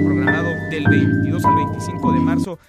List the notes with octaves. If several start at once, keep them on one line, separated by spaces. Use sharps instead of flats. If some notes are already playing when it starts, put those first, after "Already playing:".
Already playing: G1 G2 E3 G3 D4 B6
A6
A1 G2 E3 G6
B5
F#2 E3 B3 B5